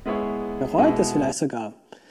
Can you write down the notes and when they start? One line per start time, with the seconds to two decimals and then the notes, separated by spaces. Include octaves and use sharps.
0.06 G#3 B3 E4 G#4 C#5
0.78 B2 G#3 B3 E4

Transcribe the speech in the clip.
Bereut es vielleicht sogar.